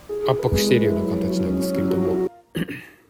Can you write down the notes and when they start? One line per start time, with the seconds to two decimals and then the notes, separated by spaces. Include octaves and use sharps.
0.09 G#4
0.23 G#4
0.39 B4
0.53 G#3
0.69 B4
0.84 E4
0.99 F#3
1.14 F#3
1.30 F#3
1.44 C#4
1.60 C#4
1.76 F#3
1.91 F#4
2.06 F#4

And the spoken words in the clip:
圧迫しているような形なんですけれども。